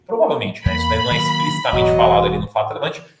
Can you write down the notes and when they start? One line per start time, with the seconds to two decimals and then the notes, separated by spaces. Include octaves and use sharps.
0.66 E2 A#3 B5
1.11 D#3 F3 F#3 A#3
1.73 E1 E2 F#3 F#4 D#5